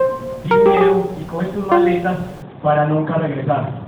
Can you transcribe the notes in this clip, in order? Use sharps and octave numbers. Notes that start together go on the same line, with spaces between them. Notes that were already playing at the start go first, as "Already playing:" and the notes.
Already playing: C5
A#4
G4
G#4
G4
F4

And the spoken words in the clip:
sin miedo, y coges tus maletas para nunca regresar.